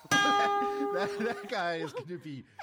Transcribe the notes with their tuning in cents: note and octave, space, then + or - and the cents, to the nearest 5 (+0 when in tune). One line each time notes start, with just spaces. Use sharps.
G#4 -45